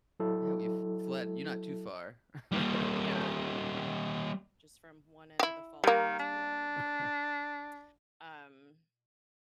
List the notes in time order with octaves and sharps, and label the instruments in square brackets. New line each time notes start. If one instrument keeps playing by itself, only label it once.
[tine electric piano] F#3 E4 A4
[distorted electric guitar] G3 A#3
[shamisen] E4 G4
[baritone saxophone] D#3 [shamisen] G3 A#3
[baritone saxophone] D4